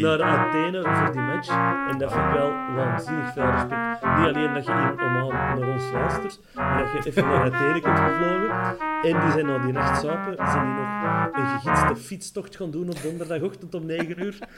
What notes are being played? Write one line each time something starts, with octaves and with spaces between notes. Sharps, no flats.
A#2 F#3 D#4
G#2 D#3 F#3 E4
D4
A#2 F3 C#4
D#2 D#3 F#3 C4
A2 E3 G3
B3
E2 B2 G3 B3
A#3
F2 C3 F3 A3
B3
A#2 F#3 E4
F4
D#2 C#3 F#3 F#4
G4
D2 C#3 E3
E2 C#3 F#3 G#4
F2 C#3 F3 G4
F4
F#2 D#3 G3 E4
A#2 F#3
D#4
G#2 D#3 F#3 D4
C#4
D#2 C#3 F#3 C4
G3
F2 D3 F#3 G#3
A2 E3 G3
C#4
D#2 D3 F3 D#4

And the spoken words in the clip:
naar Athene voor die match. En dat vind ik wel waanzinnig veel respect. Niet alleen dat je in Oman naar ons luistert, maar dat je even naar Athene komt gevlogen. En die zijn al die nacht sapen, zijn die nog een gegidste fietstocht gaan doen op donderdagochtend om 9 uur.